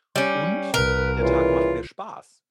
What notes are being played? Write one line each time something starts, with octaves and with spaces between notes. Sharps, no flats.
G3 C#4
C2 A#4 B4
A#2 C#3 E3 F4